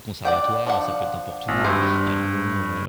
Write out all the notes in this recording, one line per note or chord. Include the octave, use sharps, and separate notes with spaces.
D5 F#5 G5
F3 D4 F#5
G#1
G2 C5